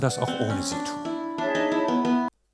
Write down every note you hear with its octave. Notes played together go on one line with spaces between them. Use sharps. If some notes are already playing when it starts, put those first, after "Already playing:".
B4 D5 F#5
C4
C#4
D4
E4
D4 G#4 C#5 E5 A5
D#4
E4
B3
B3